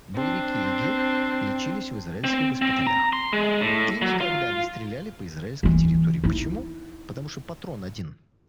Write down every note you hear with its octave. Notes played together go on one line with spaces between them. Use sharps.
C4 D4
C4
C4
A#5
C6
G#3
A2
F#3
F4
D#2 E3
D#4 E4